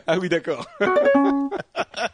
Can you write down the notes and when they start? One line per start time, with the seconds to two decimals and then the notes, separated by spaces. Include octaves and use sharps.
0.86 F#4
0.96 D5
1.05 C#5
1.14 C#4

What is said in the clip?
Ah oui, d'accord.